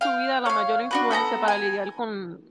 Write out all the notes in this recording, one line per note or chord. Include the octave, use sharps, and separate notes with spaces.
F5 G5
C#5 F5
D4 F#4 B4
B3 A4 G#5 A#5
G#5